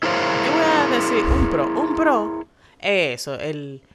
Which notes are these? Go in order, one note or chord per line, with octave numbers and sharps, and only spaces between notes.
E4 G#4 A#4 C5 C#5 F5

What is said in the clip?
Yo voy a decir un pro. Un pro es eso, el,